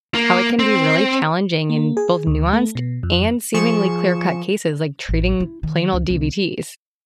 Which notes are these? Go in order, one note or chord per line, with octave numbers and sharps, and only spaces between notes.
A#3
C4
A#3
G#4
D2
A3
B2
F2
F3 G#4 C#6 C#7 E7
A1
E4
D#3
C#2
C2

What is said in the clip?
how it can be really challenging in both nuanced and seemingly clear cut cases like treating plain old DVTs.